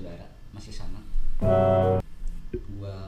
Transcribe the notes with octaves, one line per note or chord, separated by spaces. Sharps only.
G2 C3 F#3 G3 E5
A#4